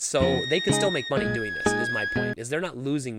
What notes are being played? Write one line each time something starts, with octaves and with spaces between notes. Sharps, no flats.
F2 C#3 F3 B3 A#6
C#3 G#3 D#4 G#4
B1 A#2 G#3 G#6
A#2 G#3 D#4 G#4
B2 G#3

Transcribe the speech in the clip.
So they could still make money doing this is my point is they're not losing